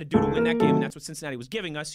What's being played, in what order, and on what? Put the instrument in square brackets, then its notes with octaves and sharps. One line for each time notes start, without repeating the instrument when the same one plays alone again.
[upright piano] C#2 A4
A#3 A#4
C3 D#3 F#3 A3 A4